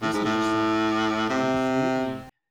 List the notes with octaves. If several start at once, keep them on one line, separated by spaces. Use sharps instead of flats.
A2
G#2
A2
C3